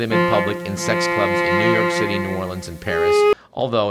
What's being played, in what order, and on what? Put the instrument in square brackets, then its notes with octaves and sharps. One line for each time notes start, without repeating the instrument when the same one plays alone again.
[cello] F3
F3
G#4